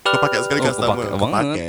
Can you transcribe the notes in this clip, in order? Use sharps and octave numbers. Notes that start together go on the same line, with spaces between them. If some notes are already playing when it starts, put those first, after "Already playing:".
G4 B4 D5 F6